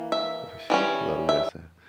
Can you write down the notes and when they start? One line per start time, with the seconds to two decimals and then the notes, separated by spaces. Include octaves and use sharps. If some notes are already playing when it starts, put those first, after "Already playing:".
Already playing: E3 A#3
0.12 E5
0.70 E3 G3 C#4
1.29 E5